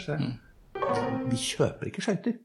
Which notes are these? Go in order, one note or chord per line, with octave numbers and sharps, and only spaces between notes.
G4
C#5
B3
A#4
C4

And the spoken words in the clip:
Så jeg, mm. vi, vi, kjøper ikke skøyter.